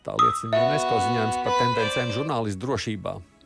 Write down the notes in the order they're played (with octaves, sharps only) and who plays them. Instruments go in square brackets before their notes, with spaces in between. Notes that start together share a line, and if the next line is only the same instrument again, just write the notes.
[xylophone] D#6 E6
[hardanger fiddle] B3 F#4 [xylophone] E5
[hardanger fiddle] B4 B5
C5 D5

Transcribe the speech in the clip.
Tā liecina UNESCO ziņojums par tendencēm žurnālistu drošībā.